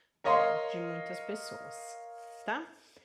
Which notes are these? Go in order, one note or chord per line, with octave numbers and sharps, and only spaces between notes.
A#4 C#5 D#5 F5 C6